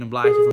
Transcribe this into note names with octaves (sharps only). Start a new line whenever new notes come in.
G#4